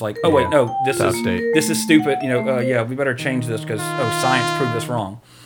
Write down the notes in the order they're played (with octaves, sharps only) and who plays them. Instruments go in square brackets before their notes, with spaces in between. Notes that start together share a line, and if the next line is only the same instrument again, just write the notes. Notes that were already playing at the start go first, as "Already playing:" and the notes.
[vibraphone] A#4
B5
A5
G5
F4
A#3
A#4
A3
F#5
E5
A3
C5
[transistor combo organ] D#3
[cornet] F4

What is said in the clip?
Like, oh wait, no, this To is update. this is stupid. You know, uh, yeah, we better change this because oh, science proved us wrong.